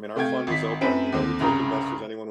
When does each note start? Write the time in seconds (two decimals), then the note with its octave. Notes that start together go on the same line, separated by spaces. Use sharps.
0.16 C3 A3 F5 G5 G#6
0.47 G#1 B6
0.81 F#2 C4 B4 D7
1.12 D#2 D3 C4
1.40 C2 G2 C#3 A#5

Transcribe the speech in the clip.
mean, our fund is open. You know, we take investors, anyone